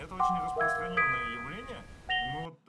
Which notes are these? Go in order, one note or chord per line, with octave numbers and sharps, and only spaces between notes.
F#5 G5 C6 D6
A#4 E5 F5 E6 G#6
D#6 G#6 B6 D7
F#5 A#6 F7 G7